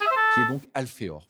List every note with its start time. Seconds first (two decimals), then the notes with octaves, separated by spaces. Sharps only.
0.01 G#4
0.06 E5
0.11 C5
0.16 A4